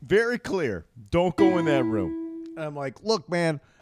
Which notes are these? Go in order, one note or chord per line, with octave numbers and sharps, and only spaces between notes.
E4